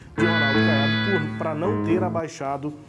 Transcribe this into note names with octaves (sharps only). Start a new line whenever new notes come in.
A2 C#4 G#4 B4
A2
G#2
A2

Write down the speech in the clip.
de Ronaldo Caiado para não ter abaixado